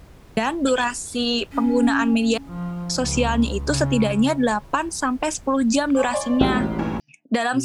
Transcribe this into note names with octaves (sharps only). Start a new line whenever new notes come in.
C#4
F3
C#2
C#3
C#5 G#5 D6
C#5 D5 C6
A1 G#3 F#4 G4
G2 A#2 E3